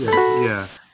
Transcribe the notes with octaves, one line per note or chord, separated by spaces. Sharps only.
F#4 A4 B5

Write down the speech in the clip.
Yeah. Yeah.